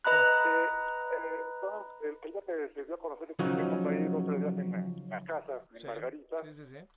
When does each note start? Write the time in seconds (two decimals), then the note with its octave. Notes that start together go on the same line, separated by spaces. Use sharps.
0.05 B4 D#5 A#5 B5 F#6
3.39 C#3 F3 F#3 D#4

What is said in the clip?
Sí. Eh, eh, son, el, día que se dio a conocer que estuvimos ahí dos o tres días en la, casa, en Margarita, sí, sí, sí.